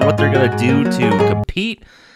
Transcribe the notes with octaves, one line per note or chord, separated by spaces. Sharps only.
G#2 D#5
G#2 F4
G#2 F#4
G#2
A#3
F#3
F#3 G#4
A#4
G#2 G#4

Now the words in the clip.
what they're going to do to compete.